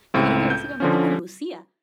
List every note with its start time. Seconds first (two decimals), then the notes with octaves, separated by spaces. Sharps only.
0.14 C#2 A2 C4
0.50 G6
0.80 D3 F3 C#4